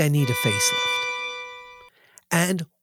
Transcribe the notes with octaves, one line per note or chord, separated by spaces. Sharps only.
B4 D6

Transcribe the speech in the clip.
I need a facelift. And